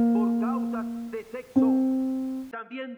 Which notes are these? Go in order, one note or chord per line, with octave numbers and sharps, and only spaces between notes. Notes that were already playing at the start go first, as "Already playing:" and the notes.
Already playing: A#3
C4